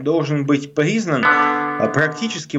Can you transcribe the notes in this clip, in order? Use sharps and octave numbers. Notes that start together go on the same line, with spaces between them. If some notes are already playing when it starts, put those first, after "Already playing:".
D3 B3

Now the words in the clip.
должен быть признан э, практически